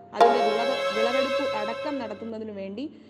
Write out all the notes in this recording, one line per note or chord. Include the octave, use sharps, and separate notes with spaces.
G#3 A#4 C5 C#5 F5 E6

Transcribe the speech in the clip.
അതിന്റെ വിളവ് വിളവെടുപ്പ് അടക്കം നടത്തുന്നതിനു വേണ്ടി